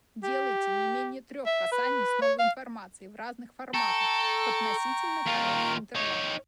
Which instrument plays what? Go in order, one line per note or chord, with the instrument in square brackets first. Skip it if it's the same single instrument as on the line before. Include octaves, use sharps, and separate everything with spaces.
[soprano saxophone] G4
E5
B4
C#5
F5
[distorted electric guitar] A4 [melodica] G5 A#5 C#6
[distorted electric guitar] D#2 F4
D#4 C#5